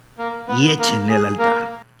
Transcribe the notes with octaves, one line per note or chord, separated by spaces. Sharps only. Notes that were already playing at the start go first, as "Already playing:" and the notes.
A#3 A#4
B3 B4
A#3 A#4
G#4
A#3 A#4